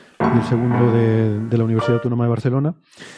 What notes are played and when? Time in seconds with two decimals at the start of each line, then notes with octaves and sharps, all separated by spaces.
0.20 A#1 D#2 G3 A3 F#4 C#6
0.71 G#2 B2
1.79 A#4 D5 D6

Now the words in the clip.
y el segundo de, de la Universidad Autónoma de Barcelona.